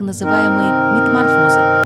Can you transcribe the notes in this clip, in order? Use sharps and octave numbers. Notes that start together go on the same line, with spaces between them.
C4 D#4 A#4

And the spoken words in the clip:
называемые метаморфозы–